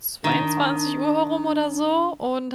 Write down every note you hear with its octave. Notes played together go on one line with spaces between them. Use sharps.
D#3 D4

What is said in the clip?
22 Uhr herum oder so und